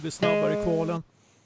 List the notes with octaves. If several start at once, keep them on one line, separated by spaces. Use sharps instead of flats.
G#3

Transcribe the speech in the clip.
bli snabbare i kvalen.